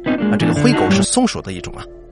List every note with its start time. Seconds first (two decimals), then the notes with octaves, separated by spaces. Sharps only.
0.06 B3 C4 D#4
0.18 G#3 A#3 D4
0.41 E3 B3 D4
0.56 D3
0.72 D4 D#4 F4 F#4
0.89 F#2 A2 G3 G4 C#5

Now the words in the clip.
啊，这个灰狗是松鼠的一种啊，